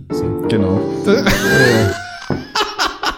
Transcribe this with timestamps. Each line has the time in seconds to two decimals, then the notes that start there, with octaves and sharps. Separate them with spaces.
0.10 E2 D3 F3 A4
0.43 G2 E3 A#3 D4 A#4
0.60 C#5
0.76 C#3 E3 A3 D4 G4
1.10 A#2 G3 D4
1.43 G2 E3 A#3 C#4 E4 G4
1.51 A4
1.59 G4
1.77 F3